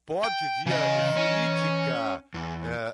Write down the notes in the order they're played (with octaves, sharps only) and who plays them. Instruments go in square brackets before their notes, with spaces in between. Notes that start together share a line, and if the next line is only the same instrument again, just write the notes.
[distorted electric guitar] G5
[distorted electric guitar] C#3 [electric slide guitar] E3 D#5
[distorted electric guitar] C#4
[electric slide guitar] E2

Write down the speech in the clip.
pode, via jurídica,